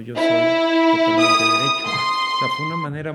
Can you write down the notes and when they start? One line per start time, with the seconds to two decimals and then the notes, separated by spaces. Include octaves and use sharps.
0.17 E4
1.21 D#6
1.85 C6